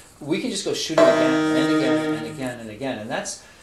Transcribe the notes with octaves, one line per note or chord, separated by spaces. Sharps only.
D#3 E5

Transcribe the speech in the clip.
We can just go shoot it again and again and again and again, and that's